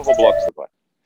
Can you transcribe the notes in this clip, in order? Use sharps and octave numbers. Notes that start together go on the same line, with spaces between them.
E5
D5